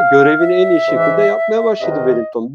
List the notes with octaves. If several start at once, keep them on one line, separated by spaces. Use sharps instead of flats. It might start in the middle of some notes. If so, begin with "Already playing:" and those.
Already playing: F5
E5
G#2 E3
E2 C3 D#3 D#5